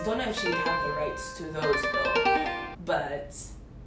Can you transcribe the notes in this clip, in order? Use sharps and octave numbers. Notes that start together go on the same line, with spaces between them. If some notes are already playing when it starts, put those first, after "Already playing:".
Already playing: C5 D#5
D5
A#4
C5
C5
C5 D#5
D5
D5
D5
C5
A#4
G4
D#4
F4